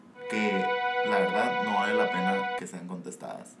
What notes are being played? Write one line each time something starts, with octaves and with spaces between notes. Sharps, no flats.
B4 F#5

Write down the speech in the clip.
que la verdad no vale la pena que sean contestadas.